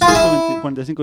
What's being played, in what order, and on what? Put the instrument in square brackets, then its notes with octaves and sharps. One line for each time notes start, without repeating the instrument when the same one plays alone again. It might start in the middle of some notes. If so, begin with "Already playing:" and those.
[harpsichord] F4
G#4
E4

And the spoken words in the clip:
145